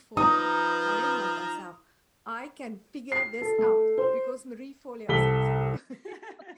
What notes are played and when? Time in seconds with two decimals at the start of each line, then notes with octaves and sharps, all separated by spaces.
0.17 F3 D#4 B4 A#5 D#6
3.12 C7
3.42 A4
3.58 A3
3.98 C5
5.08 C2 A4 B6 G7